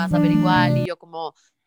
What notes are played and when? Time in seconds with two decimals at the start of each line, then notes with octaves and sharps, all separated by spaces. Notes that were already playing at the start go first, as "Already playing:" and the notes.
Already playing: F#3
0.11 E3 D4
0.34 A3
0.56 C3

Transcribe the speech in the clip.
vas a ver igual. Y yo como,